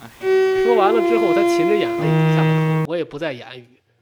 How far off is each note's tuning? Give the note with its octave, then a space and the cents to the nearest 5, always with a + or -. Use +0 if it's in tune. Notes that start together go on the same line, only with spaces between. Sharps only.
F#4 +45
F4 -25
D#3 +30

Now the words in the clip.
说完了之后，他噙着眼泪低下了头。我也不再言语。